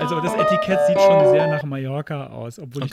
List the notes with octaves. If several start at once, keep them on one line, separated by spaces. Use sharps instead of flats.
B3
A3
D#5
D3
G3
F#2
A5